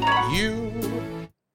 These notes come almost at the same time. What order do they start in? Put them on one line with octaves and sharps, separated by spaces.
A#5 C#5 B5 F#5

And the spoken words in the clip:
you.